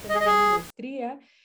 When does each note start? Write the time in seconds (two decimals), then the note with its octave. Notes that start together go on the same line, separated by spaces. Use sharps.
0.09 D#5
0.15 G#4
0.20 D#5
0.26 G#4